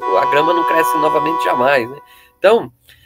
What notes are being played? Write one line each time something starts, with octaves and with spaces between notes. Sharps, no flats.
F#4 B4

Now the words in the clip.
a grama não cresce novamente jamais. Né? Então,